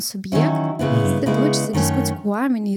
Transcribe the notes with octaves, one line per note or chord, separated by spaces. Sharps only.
D#3 F#3 C#4 E4
C#3 G#3 B3 E4
C#3 G#3 B3 E4
F#2 D#3 A3 C#4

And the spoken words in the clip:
subiect, uh-huh. să te duci, să discuți cu oamenii,